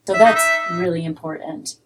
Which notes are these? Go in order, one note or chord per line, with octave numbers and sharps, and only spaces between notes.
E5
D#4
E5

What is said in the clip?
So that's really important.